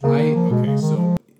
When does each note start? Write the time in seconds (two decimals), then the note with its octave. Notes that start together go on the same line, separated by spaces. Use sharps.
0.03 C#3 A#3
0.19 D#3
0.35 F3
0.50 B2 G#3
0.66 C#3
0.82 D#3
0.97 F3